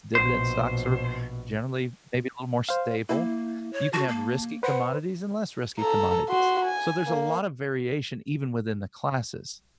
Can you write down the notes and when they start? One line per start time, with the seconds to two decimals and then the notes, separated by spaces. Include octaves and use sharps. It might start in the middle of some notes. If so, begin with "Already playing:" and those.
0.15 A#1 B2 C5
2.69 C5 F5
3.09 A#3 E4
3.73 C#5
3.93 F#4 A5
4.08 A#3
4.63 B4 C5 F#5
5.79 A4 A#5
6.29 F#4 C6
6.65 G#5
7.07 A#3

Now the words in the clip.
Dividend stocks are generally maybe a little more stable. You can have risky commodities and less risky commodities. So there's a lot of variation even within the classes.